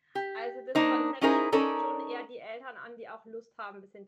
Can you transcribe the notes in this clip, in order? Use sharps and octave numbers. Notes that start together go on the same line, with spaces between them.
G4
A#3 D4 D#4 C5
C#4 D#4 E4 G#4 A#4 C5
C#4 D#4 A4 A#4 C#5 D5